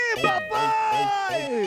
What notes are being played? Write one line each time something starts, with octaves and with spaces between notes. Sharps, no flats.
D#5